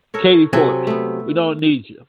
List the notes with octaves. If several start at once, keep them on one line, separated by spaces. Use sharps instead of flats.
A4 A#4 C#5
C3 F#3 G#4 A4
A3 B3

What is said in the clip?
Katie Forbes. We don't need you.